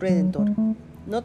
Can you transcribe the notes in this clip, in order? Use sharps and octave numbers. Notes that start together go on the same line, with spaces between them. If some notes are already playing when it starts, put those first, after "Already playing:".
F#3
G#3
A3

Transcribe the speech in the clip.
redentor. No